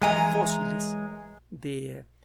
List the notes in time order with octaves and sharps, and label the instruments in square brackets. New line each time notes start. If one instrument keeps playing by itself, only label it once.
[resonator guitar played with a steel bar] F#2 E3 D#5 [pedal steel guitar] G#3 G#5 A#5